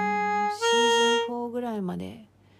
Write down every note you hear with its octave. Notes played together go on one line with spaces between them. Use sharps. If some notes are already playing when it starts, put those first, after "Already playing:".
Already playing: G#4
A#4